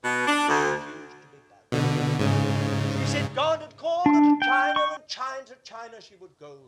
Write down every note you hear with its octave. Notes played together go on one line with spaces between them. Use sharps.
B2
D4
D2
B2 D3
G#2 C#3
D4
G5
C#6